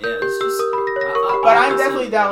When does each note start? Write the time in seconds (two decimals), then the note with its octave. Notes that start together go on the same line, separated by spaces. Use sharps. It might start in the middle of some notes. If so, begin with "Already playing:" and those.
0.04 A#4 G6
0.22 G4 G6
0.41 G4 E6
0.59 A#4 D#6
0.73 B5
0.78 G4
0.87 A#6
0.96 C#5
1.01 A#6
1.15 A#4 C#6
1.29 G4 B5
1.43 G#5
1.52 G4 G6
1.71 G4 E6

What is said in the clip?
Yeah, it's just. I, I, But I I'm definitely down yeah.